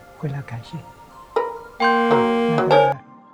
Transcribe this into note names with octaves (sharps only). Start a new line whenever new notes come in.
A#4 B4
A#3 G5 C6 G6
D#3 F#3 A#4
F#3
D#4 A#4 C5 C#5 G#5 A5